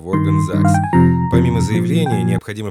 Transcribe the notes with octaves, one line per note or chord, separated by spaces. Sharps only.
G2 D#3 C6
G2 D#3
F5
G5
G#5
F2 C3 F3 A#5
F2 C3 F3
A#2 F3
G5
A#2 F3 G#5